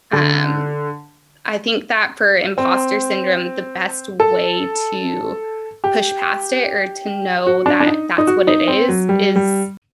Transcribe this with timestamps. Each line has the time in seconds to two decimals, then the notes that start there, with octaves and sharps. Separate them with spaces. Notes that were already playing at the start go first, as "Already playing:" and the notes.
0.13 D3
2.58 C4
4.20 A4
5.84 G4
7.47 F#4
7.66 D4
7.80 D4
7.86 D#4
8.18 D#4
8.27 F#4
8.47 D#4
8.68 C4
8.89 F#3
9.09 G3
9.36 G3